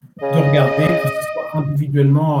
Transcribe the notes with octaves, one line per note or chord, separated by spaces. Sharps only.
C#3 D#5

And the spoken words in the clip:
de regarder, que ce soit individuellement